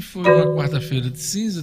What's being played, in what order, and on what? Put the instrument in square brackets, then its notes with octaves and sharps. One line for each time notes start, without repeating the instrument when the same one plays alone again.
[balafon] D#3 F3 F#4 D5 B5